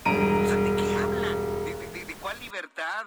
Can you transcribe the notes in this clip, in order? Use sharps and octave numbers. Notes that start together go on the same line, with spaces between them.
E1 G2 A#5 D7 D#7